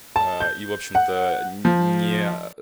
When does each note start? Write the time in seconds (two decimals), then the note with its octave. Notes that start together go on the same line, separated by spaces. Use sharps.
0.16 A5
0.41 G6
0.95 F#5
1.65 F3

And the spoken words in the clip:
э, и, в общем-то, не